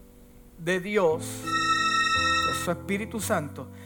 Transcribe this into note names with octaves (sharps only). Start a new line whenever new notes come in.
E6 A#6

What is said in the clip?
de Dios, de su Espíritu Santo,